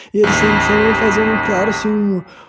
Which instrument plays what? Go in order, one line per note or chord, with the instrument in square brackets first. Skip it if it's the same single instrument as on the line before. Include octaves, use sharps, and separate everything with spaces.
[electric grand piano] A1 D#2